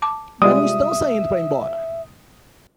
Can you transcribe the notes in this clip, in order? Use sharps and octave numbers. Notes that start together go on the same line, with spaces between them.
A5 D6
C3 G3 G#3 F4 G4 D5 E5 D#6